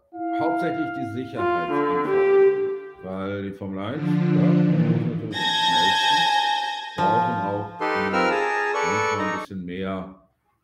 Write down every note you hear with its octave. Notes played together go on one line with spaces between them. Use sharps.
E4 F5
F4
D3
G4
D3 F3 D4
A#2 D#3 E3
G#5 A5 G6 G#6 A#6
F3
D#4 G4 A4 B4 C6
C4 F4 A#4 B4 E6 F6
G#4 A5 A#5
A4 B4 D5 C#6
D#4 A#5